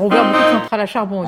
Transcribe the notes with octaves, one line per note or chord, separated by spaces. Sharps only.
A#2 C4 D#4
A#2 C4 D#4